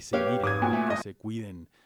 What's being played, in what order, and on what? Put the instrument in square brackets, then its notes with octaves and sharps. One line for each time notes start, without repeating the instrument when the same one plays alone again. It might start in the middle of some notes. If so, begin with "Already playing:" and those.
[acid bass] G4 [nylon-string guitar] B4 C#5 F5
[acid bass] G#2 [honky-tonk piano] D6 D#6 G#6
[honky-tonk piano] A#2 F#4 G#5
[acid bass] A3
[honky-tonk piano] G1 D#5